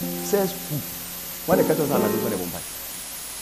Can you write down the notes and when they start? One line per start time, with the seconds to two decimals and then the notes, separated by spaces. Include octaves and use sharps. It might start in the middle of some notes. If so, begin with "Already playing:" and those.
0.01 F3 C4
1.52 E3 F#3 A#3 C#4 A4 A#4
1.93 F#3 G#3 F#4 A4 C5 D#5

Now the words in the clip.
Says who? When the catch us anadwo kwa mompa.